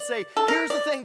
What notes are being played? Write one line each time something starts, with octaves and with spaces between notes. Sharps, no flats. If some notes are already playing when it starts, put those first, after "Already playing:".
Already playing: D5
A4
A#4
D5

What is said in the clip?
say, Here's the thing